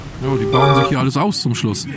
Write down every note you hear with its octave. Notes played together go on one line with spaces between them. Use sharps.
G4
C#3 C#4 A#4 D6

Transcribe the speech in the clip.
Ja, die bauen sich hier alles aus zum Schluss.